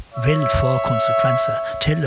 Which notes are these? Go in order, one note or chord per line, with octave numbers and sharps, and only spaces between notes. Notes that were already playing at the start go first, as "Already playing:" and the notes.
C#5 E5